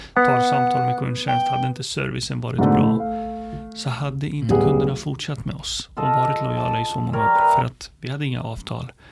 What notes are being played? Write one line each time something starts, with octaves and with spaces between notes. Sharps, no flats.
B3 F#5
G5
G#2 B2 D3 A3
A3 E4
A3 F5
D1 B1 G3 B3 G#4 F#5
F4 A4 D#5 A5
A5
G3 A#4 C#5 D5
B4 E5 A#5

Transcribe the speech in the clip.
tar samtal med kundtjänst, hade inte servicen varit bra, så hade inte Mm. kunderna fortsatt med oss och varit lojala i så många år. För att vi hade inga avtal,